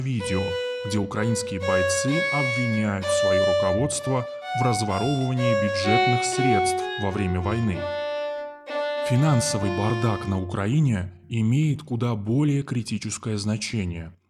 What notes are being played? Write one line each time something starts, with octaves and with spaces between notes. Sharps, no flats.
B4
B4
C#5
C#5
D5
D5
F#5
F5
C#5
F#4
F#4
G#4
F#4
F4
D4
D4
D4
F4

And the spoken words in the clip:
видео, где украинские бойцы обвиняют свое руководство в разворовывании бюджетных средств во время войны. Финансовый бардак на Украине имеет куда более критическое значение.